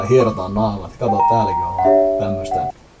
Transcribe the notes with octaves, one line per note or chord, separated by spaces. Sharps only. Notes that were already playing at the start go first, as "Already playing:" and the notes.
Already playing: D6
C#6
G5
A#5
A#5
F#5
D4 G4 C#5 E5
F#5